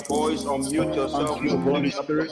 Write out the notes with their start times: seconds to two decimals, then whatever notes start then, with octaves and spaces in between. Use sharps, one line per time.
0.09 D#2 C#3 G#3 C4
0.78 D#2 D#3 A#3 F4 C5
1.48 C#3 F3 C4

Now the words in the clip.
voice, unmute yourself. Holy Spirit.